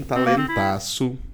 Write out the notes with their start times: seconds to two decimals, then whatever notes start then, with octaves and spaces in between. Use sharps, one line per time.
0.15 C4
0.26 A#3
0.37 C4
0.49 E4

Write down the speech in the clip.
talentaço,